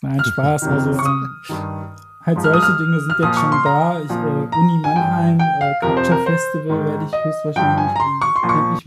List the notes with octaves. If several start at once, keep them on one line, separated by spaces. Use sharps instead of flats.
F6
F2 C3 D#3
C#6
D#6
G2 D#3
G#2 F3
F6
D#6
F6
F6
A#2 F3 D#6
C#6
C6
A#5
A#2 F3
A#5
G#5
G2 F3 G5
G5
F5
F2 C3 F3 A#4
C5
A#4
C5
G#2 D#3
D#5
G2 F3 G5
G#5
A#5
C6
C#6
C6
A#2 F3
C#6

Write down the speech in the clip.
Nein, Spaß. Also ähm, halt solche Dinge sind jetzt schon da. Ich, äh, Uni Mannheim, äh, Capture Festival werde ich höchstwahrscheinlich ähm, endlich